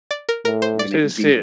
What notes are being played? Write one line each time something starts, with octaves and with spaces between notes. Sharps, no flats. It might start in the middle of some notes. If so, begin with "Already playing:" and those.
D5
A#4
A2 A#4
C5
D5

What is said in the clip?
Sí, sí,